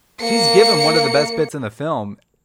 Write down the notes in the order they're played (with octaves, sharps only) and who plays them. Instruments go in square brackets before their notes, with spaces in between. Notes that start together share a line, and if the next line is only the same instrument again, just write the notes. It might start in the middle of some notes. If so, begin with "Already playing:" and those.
[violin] A#3 C#7